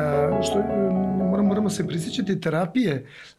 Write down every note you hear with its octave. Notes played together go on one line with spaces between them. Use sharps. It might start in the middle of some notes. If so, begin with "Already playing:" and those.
Already playing: E2
A4 C#5
C#3 F#3 E5 G#5
D#5 F#5
E2 C#5 E5
D#5 F#5
C#3 F#3
C#5 E5
G#2 D#5 F#5
D#3 F#3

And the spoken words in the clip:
što moramo, moramo se prisjećati terapije